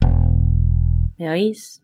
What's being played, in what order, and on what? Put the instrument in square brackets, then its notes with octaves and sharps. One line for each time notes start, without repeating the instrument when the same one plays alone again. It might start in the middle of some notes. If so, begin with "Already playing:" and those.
[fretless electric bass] E1